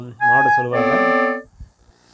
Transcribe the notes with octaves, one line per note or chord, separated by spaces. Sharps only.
G#5
B3 C4 A4 C#5 D5